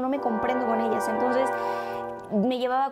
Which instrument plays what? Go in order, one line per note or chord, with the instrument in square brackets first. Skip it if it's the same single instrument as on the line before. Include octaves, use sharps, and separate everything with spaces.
[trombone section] A#2 G4 B4